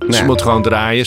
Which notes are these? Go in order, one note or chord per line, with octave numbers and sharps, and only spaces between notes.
F4
F2
D5
B5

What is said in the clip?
Ze nee. moeten gewoon draaien.